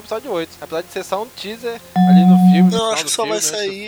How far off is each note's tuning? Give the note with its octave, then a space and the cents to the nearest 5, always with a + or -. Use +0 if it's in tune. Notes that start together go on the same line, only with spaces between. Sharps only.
F#3 -20